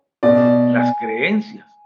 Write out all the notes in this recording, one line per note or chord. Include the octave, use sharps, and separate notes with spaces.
B2 D5